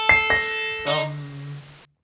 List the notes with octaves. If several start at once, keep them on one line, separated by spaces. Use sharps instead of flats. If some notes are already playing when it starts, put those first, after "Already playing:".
Already playing: A4
C7
A#6
D#4